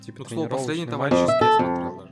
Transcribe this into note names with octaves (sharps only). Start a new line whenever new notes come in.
F2
E5
A4
F2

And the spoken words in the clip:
типа Ну, к слову, последний товарищеский я смотрел даже.